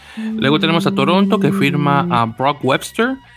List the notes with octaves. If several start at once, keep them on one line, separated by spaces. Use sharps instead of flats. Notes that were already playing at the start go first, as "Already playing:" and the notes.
A3
G3
F3